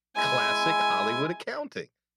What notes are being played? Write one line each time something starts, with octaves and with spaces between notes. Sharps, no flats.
G#3 E4 G#5